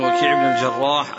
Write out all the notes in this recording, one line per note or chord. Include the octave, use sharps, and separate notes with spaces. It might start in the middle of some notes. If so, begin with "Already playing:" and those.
F4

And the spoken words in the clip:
وكيع بن الجراح